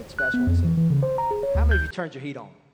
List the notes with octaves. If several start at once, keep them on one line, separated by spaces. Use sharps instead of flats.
F#6
B3
F2
E3
E3
C#3
C5
A#5
G#4
C#5
D2
G6